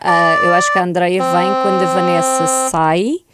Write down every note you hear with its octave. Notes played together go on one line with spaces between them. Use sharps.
D5
C4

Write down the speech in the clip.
Ah, eu acho que a Andreia vem quando a Vanessa sai,